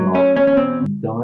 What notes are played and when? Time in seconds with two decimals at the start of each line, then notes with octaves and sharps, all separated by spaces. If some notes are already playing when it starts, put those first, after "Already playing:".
Already playing: F#3
0.15 A3 C#4
0.36 E2 C#4
0.47 C#4
0.57 B2 C4